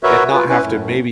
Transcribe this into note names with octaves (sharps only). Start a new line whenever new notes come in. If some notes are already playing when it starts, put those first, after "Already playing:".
F#4 A#4 B4 C#5 E5
F4 B4
C#4 E4 B4
F#2 A2